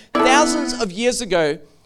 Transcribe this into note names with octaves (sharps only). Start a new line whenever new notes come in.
B3 E4 A4 D5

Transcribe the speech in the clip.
thousands of years ago,